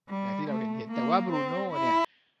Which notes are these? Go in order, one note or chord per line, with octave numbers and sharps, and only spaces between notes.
G3
A3
A#3
C4
E4